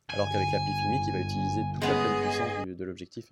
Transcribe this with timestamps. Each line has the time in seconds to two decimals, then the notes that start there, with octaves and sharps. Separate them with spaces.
0.10 G1 G#5
1.82 G#3 B3 C#4 G#4 D#5